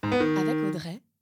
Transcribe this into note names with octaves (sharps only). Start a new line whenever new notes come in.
G#2
B3
D#3